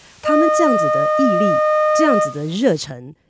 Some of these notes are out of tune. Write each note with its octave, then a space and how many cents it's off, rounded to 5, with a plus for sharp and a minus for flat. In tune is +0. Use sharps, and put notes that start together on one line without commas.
D#5 -25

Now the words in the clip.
他们这样子的毅力，这样子的热忱，